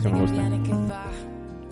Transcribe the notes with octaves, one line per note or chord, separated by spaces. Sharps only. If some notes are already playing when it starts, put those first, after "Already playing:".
Already playing: A2
C#4
A2
G#3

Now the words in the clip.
que me gustan.